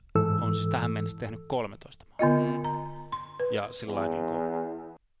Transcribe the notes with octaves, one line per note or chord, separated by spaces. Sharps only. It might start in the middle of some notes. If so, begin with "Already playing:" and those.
G#2 E3 A4 E6
D3 B3 F4 D#5
A#5
C6
B4
E2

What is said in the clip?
on siis tähän mennessä tehnyt 13 maalia. Mm. Ja sillä niin kuin